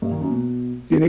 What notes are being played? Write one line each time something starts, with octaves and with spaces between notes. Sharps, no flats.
G2
D#3
F#2
B2